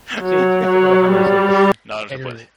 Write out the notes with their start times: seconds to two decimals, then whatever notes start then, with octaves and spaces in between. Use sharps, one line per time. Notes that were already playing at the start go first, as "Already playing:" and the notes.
0.22 F#3
0.68 F#3
1.12 G3